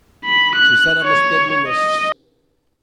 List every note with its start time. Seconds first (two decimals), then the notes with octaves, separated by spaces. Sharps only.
0.25 B5
0.55 F#6
1.03 C#5
1.67 D#5